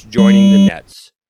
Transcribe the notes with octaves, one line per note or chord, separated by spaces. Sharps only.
G3